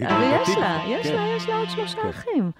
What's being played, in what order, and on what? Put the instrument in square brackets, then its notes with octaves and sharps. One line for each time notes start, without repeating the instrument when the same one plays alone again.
[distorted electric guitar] F3 [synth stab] F#3 E4 [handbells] E5 A5 C6